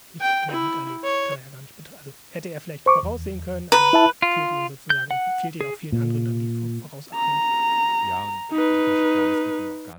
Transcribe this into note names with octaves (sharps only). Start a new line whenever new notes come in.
G5
E4
C#5
C5 C#6 D6
E2
B4 A#5
E4 E5 A5
F4
G6
F#5
G#4
A#2
A#5
D#4 B4